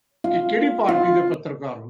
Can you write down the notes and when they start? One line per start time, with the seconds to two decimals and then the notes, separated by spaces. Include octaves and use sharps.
0.24 F4
0.89 F4